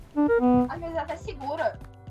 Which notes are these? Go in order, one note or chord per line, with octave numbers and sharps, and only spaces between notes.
D4
A#4
B3